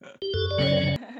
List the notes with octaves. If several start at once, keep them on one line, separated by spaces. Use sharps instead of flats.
G4
F#2 A4
D5
C#3 F#3 C#4 C#5
D5